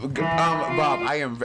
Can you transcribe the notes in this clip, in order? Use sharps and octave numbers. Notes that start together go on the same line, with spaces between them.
E3
F4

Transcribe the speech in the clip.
Um, Bob, I am.